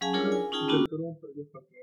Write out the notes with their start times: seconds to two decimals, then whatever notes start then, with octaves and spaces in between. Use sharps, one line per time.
0.01 F#3 C#4 G#4 F5 G#5 A5
0.13 D4 E4 F4 G#4 A#4 C#5
0.32 G#5
0.52 C#4 D#4 F4 G#4 G5 A5
0.68 A#3 B3 C#4 D4 F4 F#4